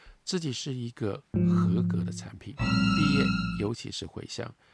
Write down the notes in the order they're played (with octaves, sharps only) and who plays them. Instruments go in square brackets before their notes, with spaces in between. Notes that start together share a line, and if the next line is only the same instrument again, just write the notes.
[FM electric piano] G#2 F3
[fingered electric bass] A#1 A2 F3 [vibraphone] G3 C4 [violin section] E6 F6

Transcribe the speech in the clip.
自己是一个合格的产品，毕业。尤其是回乡，